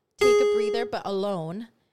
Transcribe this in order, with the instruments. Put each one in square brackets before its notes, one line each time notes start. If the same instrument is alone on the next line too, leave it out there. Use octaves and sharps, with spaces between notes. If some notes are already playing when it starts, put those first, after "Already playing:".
[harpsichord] G#4